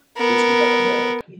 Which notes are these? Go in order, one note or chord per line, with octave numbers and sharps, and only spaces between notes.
B3 A#4